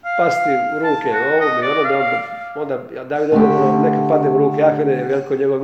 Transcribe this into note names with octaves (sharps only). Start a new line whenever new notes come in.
F5
A5
F#4
D#5
D5
F5
D3 A3 G4